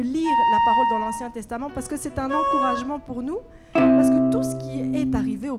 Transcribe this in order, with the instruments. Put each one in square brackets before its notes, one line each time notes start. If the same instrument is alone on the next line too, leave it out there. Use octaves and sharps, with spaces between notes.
[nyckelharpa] A#5
[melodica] C#5
[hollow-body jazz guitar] C3 E4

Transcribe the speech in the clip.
lire la parole dans l'Ancien Testament parce que c'est un encouragement pour nous, parce que tout ce qui est arrivé au